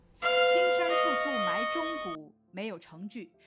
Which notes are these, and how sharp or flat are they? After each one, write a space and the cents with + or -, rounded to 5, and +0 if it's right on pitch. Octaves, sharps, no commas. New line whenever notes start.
B4 +40 F5 +0
D#5 -10 C#6 +0